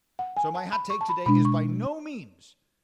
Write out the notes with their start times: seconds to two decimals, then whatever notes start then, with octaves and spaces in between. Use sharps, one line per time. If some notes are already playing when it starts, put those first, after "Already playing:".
0.19 F#5
0.37 G#5
0.55 A5
0.72 B5
0.90 C#6
1.01 A5
1.09 B5
1.26 B2 G#3 D4 B5
1.45 C#6